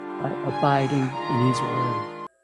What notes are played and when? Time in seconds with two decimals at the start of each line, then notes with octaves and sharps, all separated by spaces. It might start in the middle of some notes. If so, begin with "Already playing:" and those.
Already playing: D3 G3 D4 F4
0.49 G#5
1.12 D#3 G#3 D4 F4 A#5
1.77 C6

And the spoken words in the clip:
by abiding in His Word.